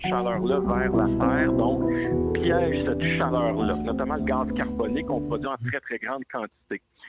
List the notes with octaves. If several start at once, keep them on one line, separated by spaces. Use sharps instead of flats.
F#3 F#5
F#3
G4
C2
F#4
B2 E4
C4
E4
B2
B3 E4
F#4
E2
A4
C3
B4
D4
E3
D4
E5
D2 F#5
C4
D2
B3
B3
D3